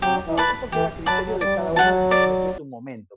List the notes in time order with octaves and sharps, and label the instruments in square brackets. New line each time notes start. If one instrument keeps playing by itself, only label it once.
[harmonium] F#3 [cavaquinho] G4
[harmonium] E3
[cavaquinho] B4 D5 A5
[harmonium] E3 [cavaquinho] G4
[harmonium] F#3 [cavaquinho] B4 D5 A5
[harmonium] F#3
[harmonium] G3 [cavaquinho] D5
[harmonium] F#3
E3
[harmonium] F#3 [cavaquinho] F#5 A5
[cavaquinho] D5